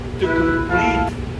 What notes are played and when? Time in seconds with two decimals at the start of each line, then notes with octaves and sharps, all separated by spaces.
0.24 E4 B4
0.70 A3 E4 F5 A5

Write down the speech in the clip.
to complete